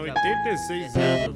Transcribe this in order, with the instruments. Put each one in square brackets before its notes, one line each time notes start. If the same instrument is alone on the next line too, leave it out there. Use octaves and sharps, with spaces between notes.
[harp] G#5
[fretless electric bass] C3 F3 [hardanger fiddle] D#5 E5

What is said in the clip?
ficar 86 gorda. O que anos.